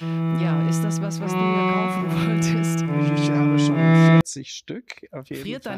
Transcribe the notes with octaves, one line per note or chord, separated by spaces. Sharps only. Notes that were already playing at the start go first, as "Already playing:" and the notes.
Already playing: E3
F#3
E3
D3
E3